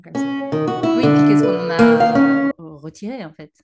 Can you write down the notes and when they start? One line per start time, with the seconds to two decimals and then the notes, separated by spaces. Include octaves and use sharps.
0.15 C#4
0.52 D#3
0.68 F#4
0.83 E4
1.03 D3
1.43 B4
1.79 A#3
2.00 F5
2.15 C#4